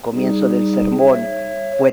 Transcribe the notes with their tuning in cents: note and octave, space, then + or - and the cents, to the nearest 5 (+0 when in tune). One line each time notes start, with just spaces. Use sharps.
G3 +0 D#4 +0 G#4 +0
C#5 -15 E5 +25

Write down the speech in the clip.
comienzo del sermón fue